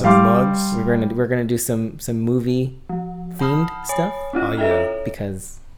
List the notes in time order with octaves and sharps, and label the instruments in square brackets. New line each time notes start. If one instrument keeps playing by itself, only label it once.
[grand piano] G3 F5 C6 D6
[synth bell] F3
F#5 A5 B5 D#6 F6
C#5 G#5 B5
C#4 E4 F4 D#5
A4 D#5 E5 G5 A#5
C#5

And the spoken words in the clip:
some mugs. We're gonna we're gonna do some some movie themed stuff Oh yeah, because